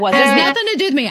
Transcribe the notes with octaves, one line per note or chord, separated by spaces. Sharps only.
C#4